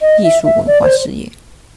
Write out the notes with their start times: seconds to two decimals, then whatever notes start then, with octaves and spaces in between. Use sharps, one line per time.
0.02 D#5
0.23 E5
0.45 E5
0.67 D5
0.84 C5